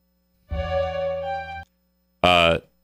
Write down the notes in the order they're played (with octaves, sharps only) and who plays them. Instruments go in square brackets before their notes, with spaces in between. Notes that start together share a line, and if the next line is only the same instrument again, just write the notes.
[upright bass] E2 [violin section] C#5 D5 F#5
[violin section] G5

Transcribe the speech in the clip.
Uh,